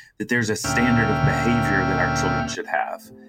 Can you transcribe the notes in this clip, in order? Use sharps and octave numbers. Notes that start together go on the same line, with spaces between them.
D2 A#2 C#4 E5 G5 F6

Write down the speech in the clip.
that there's a standard of behavior that our children should have.